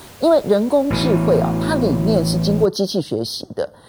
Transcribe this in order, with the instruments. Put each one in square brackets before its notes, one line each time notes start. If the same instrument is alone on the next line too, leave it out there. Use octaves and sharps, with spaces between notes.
[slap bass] A1 B2 E3